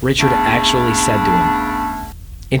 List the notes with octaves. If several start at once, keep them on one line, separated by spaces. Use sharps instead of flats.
C#3 A3 B3 C#4 D4